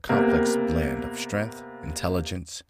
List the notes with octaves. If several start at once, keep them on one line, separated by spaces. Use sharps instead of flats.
C3 A#3 B3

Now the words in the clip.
complex blend of strength, intelligence,